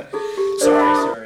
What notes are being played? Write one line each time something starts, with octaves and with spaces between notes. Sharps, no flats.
D#4 G#4 A4
G4
D4 A#4 C5 D5
F#5 B5
E4 E5 D#6